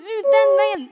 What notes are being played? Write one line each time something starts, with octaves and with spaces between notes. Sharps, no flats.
C#5